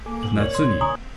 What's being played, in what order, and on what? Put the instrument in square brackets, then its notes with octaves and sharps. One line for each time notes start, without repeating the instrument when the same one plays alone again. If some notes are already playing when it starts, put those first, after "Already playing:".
[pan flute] A#3 [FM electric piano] A4 G#5 D6
[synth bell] F#7
[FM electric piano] A#4 C#6 [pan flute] C#5 [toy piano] D5
[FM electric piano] B1 A#2 [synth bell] C6
[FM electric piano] C2 D3 [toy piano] G#5 D#6 [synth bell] A#5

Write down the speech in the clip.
夏に、